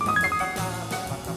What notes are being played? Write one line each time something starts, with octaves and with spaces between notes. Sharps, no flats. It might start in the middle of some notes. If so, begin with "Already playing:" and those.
D6
D#6
G#6
C7
D#6